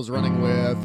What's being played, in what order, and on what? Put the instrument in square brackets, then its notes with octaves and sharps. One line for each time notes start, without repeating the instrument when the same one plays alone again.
[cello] G#2 F3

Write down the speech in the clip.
is running with,